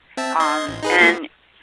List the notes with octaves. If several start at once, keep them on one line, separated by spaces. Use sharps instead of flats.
C4 E5 A5
D#5 C6 G#6
A1
D#4 G#4 B4
A3 A#3 F#4